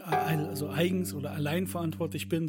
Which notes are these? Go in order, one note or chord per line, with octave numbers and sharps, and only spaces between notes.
G2 G4 G#4 F#5 G#5